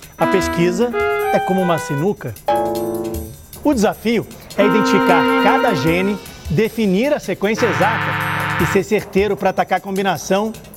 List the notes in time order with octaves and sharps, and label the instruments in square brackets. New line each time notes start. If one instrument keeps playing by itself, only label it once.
[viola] B3 E4
A#3
G#4 F5
G5
B4
[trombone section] E2 A2 [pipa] F#3 G#5 [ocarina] F4 [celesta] D5
[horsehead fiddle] C4 A#4
[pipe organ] G#2 D3 F3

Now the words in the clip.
A pesquisa é como uma sinuca o desafio é identificar cada gene, definir a sequência exata e ser certeiro para atacar a combinação